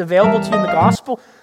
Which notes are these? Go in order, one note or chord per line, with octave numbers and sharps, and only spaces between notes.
E2 G3 A#4 E5 A5
D#5
F5
A#2 F#3 A3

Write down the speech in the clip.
available to you in the gospel.